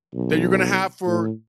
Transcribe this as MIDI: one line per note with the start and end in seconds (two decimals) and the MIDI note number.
0.14 0.83 35
1.06 1.31 45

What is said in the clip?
that you're going to have for